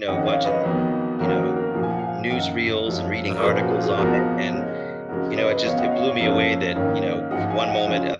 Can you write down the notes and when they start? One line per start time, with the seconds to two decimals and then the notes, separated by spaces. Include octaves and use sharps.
0.08 F2 D#3 G#3 C#4 D#5 F#5
0.26 C#5 F5
0.45 B4 D#5
0.63 F2 D#3 F#3 B3
1.19 F2 D#3 F#3 A#3 C#4 F#4 A#4
1.38 F#4
1.56 F#4 A#4
1.74 A#2 F3 A#3
1.83 G#5
1.91 F#5
1.99 F5 G#5
2.30 F#2 D#3 A#3 D#5 F#5
2.86 F#2 F3 G#3 C#4
3.34 A#4
3.42 A#2 F3 A#3 C#4 G#4 B4
3.55 F#4
3.70 F4 G#4
3.84 F4 G#4
3.98 F2 F3 G#3 B3 F#4 A#4
4.53 C#3 G#3 C#4
5.09 F2 C#3 G#3 F#4 A#4
5.36 B4 D#5
5.51 B4 D#5
5.64 C#3 F#3 B3 C#5 F5
5.78 D#5 F#5
5.92 C#5 F5
6.06 C#5 F5
6.20 F#2 F3 A#3 C#4
6.76 G#2 D#3 A#3 C#4
7.31 G#2 F3 G#3 D#5 F#5
7.50 F5 G#5
7.68 D#5 F#5
7.87 C#3 F#3 C#4 F4 G#4